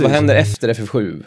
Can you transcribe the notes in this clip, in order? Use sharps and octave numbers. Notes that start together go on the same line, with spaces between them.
G#2